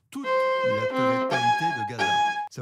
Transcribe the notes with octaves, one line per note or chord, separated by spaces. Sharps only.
C5
C4
G#5
G#5